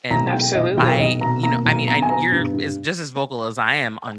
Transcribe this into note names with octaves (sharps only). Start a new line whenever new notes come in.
B1 A#5
G#3 G5
B1 D#5
B1 G5
B1 D#5
B2 A#5
A#3 A#5
B1 A#5
B2 A#5
G#5
B3 A#5
G2
G2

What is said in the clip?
And absolutely. I, you know, I mean, I, you're is just as vocal as I am on